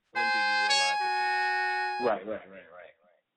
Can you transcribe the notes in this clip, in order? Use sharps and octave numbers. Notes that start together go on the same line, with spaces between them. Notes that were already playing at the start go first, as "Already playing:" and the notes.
C5 G#5
C#5
F#4